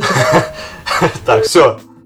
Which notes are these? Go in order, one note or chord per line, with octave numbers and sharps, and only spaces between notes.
D#5
A4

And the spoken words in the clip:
Так, все.